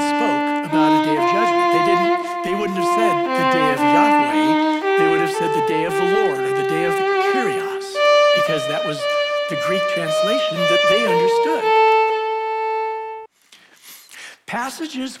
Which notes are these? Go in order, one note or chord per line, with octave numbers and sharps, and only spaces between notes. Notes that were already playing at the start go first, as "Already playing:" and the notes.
Already playing: D4
D#4
F4
F4
F4
C4
D4
D#4
G4
A4
G4
G4
D5
D#5
D5
D5
D#5
D5
A#4
A4
A4